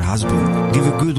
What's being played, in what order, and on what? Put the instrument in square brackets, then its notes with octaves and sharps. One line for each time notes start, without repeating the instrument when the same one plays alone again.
[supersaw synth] F2 A#2 D6